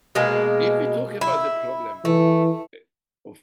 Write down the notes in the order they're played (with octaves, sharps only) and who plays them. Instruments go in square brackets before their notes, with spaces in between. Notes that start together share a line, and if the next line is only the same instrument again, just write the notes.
[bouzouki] B2 G#3 A#3
E4
[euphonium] E3 [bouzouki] A3